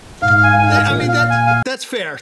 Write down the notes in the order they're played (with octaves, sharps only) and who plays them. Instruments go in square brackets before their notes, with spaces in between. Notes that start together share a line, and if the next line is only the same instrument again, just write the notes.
[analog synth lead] G#2 [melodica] F5
[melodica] F5
G#5
[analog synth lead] G#2 [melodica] G#5
[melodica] F5
[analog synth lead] A#2
[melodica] F5
G#5
F5